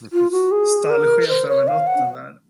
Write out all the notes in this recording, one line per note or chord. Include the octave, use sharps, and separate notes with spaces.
F4
F#4
G#4
A#4
C5
C#5
F5
F#5